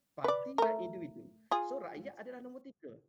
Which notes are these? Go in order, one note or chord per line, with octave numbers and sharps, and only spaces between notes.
B4 D5
A3 A#4
F4 G#4